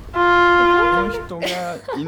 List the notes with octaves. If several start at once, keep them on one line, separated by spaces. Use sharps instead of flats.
F4